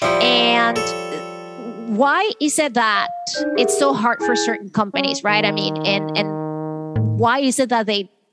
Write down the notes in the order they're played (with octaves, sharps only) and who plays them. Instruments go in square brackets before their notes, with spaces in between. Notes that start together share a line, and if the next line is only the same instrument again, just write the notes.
[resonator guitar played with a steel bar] F3 G3 [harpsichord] E4 G4
[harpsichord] A4 C#5
[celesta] F5
D4 D#4 C5 D5 G6
G4 G#4 A#4 E5 F#5
F6
E4 G#4 G#5 G6 A6
[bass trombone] C#4
D#3
[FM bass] A2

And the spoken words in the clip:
And uh, why is it that it's so hard for certain companies right? I mean and and why is it that they